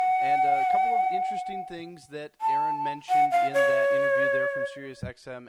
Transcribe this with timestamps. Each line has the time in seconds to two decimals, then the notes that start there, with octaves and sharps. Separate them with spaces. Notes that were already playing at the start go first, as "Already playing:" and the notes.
Already playing: F#5
2.41 A5
3.09 F#5
3.31 F5
3.54 C#5